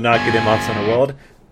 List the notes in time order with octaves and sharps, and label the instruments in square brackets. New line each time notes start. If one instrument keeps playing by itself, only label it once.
[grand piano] G1 C#6 G#6 [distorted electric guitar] F3 A3 [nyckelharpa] G#5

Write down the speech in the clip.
not getting Monster Hunter World,